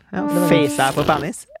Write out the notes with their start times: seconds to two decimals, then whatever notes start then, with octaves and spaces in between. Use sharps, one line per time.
0.19 D4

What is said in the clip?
ja, Face deg på penis?